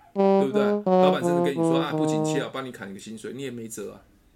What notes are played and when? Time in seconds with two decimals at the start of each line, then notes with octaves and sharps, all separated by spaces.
0.17 G3
0.52 G#3
0.86 F#3
1.21 F3
1.56 E3
1.91 D#3